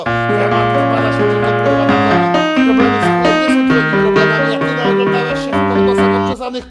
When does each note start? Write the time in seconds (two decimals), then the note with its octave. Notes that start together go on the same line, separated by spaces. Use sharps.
0.06 A#2
0.29 G#3
0.51 A#2
0.74 C#4
0.97 A#2
1.19 G#3
1.42 A#2
1.66 C#4
1.89 G#2
2.11 F3
2.34 D#4
2.56 C4
2.80 G#2
3.03 F3
3.25 D#4
3.48 C4
3.70 D#3
3.93 G3
4.16 D#3
4.38 C#4
4.61 D#3
4.84 G3
5.06 D#3
5.30 C#4
5.53 G2
5.75 G3
5.98 G2